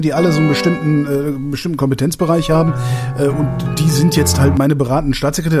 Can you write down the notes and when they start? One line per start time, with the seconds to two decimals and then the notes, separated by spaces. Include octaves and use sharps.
0.16 G3 B3 C#5
2.19 C#5
2.53 F#4
2.67 B2
2.89 C3
3.30 A#1
3.66 G#4
3.89 A4
4.16 F2
4.34 C#2